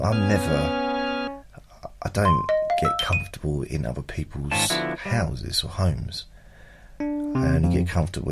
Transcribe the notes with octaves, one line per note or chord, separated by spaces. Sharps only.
B3 C#4 G#5 F6
C6
D#5
F5
E6
G7
D#7
G#2 D#3 C#4 F4 A5
D3 F3 B3 E4 F#4
G3
D4
C3
F2